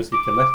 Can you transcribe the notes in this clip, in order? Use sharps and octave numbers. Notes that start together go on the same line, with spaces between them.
D6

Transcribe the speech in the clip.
musikken der,